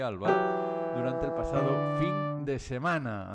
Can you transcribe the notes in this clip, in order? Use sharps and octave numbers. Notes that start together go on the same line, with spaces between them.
E3 F#3 G4
D3 D5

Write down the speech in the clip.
Alba, durante el pasado fin de semana.